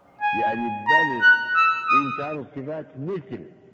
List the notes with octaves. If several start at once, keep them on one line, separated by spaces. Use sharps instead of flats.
G#5
A#5
F#6
E6
D#6